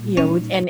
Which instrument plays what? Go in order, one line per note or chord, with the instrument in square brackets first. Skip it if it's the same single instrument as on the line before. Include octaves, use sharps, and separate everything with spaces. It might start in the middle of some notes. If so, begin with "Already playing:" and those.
Already playing: [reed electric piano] A#2 G3 A#3
[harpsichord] C#4 [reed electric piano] D#4